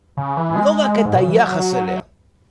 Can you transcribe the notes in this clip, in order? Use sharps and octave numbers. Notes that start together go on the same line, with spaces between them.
C#3
E3
G#3
G#2
B2
C#3
E3
F#3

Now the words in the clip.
לא רק את היחס אליה.